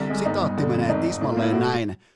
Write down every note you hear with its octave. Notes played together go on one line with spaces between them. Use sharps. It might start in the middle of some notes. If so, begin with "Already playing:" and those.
Already playing: C2 D3
G#3
G1 D#4
G1
D3
F2
G#1 D#4
G#1
A2
F4
A#3
E4
A2 F#4